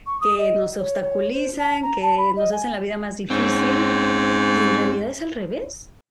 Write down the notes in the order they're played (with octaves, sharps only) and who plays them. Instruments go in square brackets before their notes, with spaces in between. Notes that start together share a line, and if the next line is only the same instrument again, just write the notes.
[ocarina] C#6
D#6
D#5
C#5
C#5
C5
A5
A#5
A5
B5
D#5
G#5
[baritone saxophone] G#2 [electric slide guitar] C4 C#4